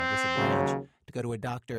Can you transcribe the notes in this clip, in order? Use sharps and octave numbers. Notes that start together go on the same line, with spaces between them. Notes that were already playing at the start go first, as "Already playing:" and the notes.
Already playing: C4 C5
D#2 C#3 F#3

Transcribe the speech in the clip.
Alyssa Branch, to go to a doctor